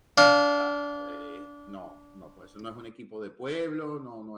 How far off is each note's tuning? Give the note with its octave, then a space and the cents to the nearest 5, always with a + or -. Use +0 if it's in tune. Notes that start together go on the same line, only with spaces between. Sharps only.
D4 -25 F5 +10